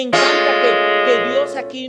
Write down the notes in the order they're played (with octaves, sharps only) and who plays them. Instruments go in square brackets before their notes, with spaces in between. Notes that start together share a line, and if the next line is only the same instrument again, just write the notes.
[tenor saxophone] G#3 [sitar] A3 C#4 F4